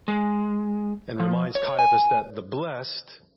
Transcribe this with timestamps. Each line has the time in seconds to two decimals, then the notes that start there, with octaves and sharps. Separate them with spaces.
0.08 G#3
1.20 F3
1.55 C#5
1.79 G#5